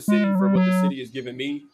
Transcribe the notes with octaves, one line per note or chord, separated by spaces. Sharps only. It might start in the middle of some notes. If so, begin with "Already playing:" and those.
G#3
G3
F#3
G3
F#3